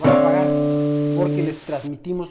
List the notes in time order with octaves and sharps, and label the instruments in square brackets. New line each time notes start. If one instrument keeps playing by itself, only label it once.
[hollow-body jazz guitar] D3 C4 C#5 D5 E5 F5